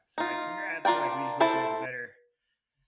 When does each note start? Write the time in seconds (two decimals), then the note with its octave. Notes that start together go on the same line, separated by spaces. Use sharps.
0.18 D#4 F4
0.85 D4 F4 A#4 D5 G5
1.40 E4 A4 C5 E5 A5